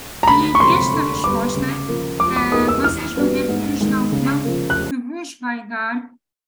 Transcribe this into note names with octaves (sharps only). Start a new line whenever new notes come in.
A#5
D2 B5
C#6
C3 F3 A3 C4 C6
D3
G3 B3 D6
C#3
F3 A#3
F3 D6
D6
A#3 D#4 G#4 B4 D#6
E6
E3 F6
G3 B3 D4 F#4
G#2
D#3 G#3
C#3
F3 A#3
F#6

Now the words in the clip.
E esta resposta uh, vocês vão ver que vos, não, não, que vos vai dar